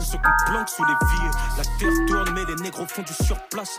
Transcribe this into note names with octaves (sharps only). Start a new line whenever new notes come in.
A5 A#5 D#6 F6 G6 G#6
A#5 D6 F#6
E4 C#6 A6
D6 F#6